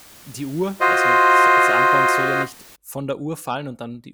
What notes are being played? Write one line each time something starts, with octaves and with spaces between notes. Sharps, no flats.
F4 F#4 C5 D#5